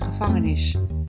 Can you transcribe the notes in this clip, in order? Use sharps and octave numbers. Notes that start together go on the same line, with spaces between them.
G1
F2 A3
D#2
F#2
D#2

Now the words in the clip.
gevangenis.